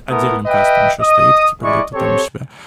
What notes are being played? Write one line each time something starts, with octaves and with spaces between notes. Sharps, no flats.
A3 B3 E4 A#4 D#6
B4 D#5 E5 G5
D#5 D#6
G#3 E4 D5 D#5 C#6
C4 G4 A4 C#5